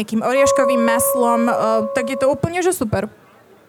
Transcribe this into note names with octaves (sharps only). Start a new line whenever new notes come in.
C#5 C6 C#6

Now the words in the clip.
nejakým orieškovým maslom, uh, tak je to úplne, že super.